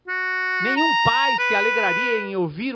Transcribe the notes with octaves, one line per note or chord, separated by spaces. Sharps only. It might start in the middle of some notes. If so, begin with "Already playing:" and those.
F#4
A#5
B4